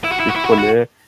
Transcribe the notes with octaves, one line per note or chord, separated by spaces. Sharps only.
E4
F#4
E4
F#4
E4
F#4
E4
F#4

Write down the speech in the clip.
escolher